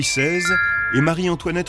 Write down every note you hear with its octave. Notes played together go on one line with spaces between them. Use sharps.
D7
C7
A6
F6
G#6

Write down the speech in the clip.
XVI et Marie-Antoinette